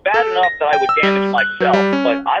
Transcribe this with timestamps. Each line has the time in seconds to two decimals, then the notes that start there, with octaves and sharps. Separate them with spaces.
0.14 A4
0.43 A#6
0.73 G5
0.89 E6
1.03 G3
1.38 F#6
1.60 F#3
1.73 G3
1.93 C#4